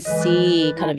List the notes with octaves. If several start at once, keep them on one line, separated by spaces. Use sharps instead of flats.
E3 G#3 B4 D#5
D6 F#6 A6
A6
B4
E4 G#5 C6 A#6